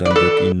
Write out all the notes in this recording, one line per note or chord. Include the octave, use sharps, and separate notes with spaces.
D5
B4
A4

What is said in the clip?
dann wird ihnen